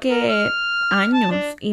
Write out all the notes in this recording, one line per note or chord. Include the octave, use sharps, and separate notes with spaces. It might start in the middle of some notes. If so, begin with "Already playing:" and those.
A#4
F6
A5
D4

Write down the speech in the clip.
que años y